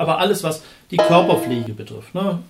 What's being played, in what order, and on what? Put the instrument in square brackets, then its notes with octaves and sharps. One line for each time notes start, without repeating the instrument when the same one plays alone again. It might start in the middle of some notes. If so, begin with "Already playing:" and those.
[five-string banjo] E4 F4 D#5 G#5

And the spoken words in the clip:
Aber alles, was die Körperpflege betrifft, ne?